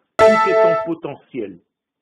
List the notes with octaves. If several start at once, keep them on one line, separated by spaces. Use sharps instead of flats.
A4 E5